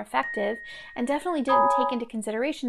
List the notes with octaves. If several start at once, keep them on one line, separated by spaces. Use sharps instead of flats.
A#6
C#5 G#5 A#5 B5 D#6 G#6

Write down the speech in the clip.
effective and definitely didn't take into consideration